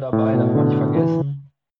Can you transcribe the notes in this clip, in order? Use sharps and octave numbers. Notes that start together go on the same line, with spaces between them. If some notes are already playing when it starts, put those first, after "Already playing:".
A2
B2
D3
E3